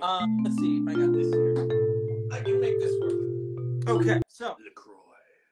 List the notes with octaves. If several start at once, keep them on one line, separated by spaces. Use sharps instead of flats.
B2 A3
C4
B2 D4
B2 F4
A4
B2 A4
A2 A4
A2
A2 G4
A4
A2 G4
F4
B2
B2
F4
B2 E4